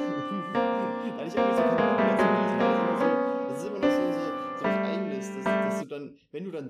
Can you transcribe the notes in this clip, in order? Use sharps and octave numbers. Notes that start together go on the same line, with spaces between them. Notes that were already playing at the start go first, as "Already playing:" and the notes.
Already playing: C4 D4
A#3 C4
A#3 C4
A3 B3
G#3 A#3
G3 A3
F#3 G#3
A#3 C4
B3 C#4
C4 D4
G3 A3
G3 A3